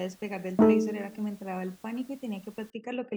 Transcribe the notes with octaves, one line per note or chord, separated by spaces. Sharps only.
A3 D#4 A4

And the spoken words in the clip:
despegar del televisor, era que me entraba el pánico y tenía que practicar lo que